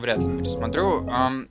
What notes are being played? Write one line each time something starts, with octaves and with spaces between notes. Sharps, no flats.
F#4
F#1 F2 F3 G#4
B4
C#5
D#5
D#5